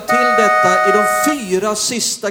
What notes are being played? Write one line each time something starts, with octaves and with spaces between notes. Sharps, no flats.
D#5 F#5